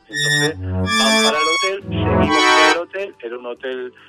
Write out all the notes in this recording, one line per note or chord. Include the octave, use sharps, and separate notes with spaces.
D3 A6 A#6
F#2
A3 D6 G#6 A6
C#6
E2 G#2 E3 F#3
D#4 F#4 A4 G5 B5 C#6